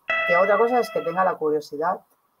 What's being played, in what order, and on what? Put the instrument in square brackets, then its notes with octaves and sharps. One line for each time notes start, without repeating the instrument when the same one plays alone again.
[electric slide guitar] E5